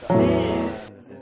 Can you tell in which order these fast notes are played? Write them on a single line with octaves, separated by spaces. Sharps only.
F#3 A2 E2 E3